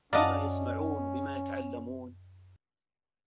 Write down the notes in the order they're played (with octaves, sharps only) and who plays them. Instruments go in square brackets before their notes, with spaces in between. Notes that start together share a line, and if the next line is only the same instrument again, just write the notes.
[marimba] F#2 [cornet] C#4 [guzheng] D5 D#5 [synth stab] F5 F#5 A5